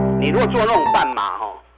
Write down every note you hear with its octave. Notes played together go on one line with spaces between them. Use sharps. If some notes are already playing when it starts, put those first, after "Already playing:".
Already playing: C2 C3 G3 G5
A#5
A5